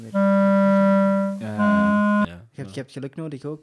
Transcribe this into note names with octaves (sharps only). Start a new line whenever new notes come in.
G3
G#3